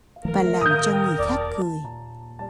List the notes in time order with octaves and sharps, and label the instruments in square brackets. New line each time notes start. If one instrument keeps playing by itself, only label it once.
[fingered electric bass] E3 F#3 A3 [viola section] A#4
[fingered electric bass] A2 D#3 [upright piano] D#6 G6
[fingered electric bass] E1 E2 [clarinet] D5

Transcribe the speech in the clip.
và làm cho người khác cười.